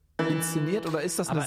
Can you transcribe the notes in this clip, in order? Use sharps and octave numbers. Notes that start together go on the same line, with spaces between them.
E3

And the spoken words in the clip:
inszeniert oder ist das eine Aber